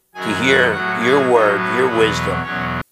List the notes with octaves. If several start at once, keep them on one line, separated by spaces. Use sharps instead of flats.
F#2 D#3 F#3 G#4 G#5
F#4 F#5
A2 F#3 F#4 F#5
G#4 G#5
A2 F#3 D#4 D#5
B3 B4
E2 B2 F#3 B3 B4
E2 B2 F#3 C#4 C#5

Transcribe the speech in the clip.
to hear your word, your wisdom,